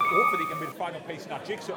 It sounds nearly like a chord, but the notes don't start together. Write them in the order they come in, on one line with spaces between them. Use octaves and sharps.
D6 C#7 D#6